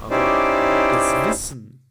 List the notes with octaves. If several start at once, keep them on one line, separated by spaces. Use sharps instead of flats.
C#4 D#4 E4 G4 C5 D5